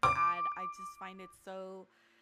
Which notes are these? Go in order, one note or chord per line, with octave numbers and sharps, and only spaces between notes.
D6